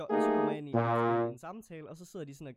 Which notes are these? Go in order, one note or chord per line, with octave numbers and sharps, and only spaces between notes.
A3 A#3 D#4 G4 G#4
A#2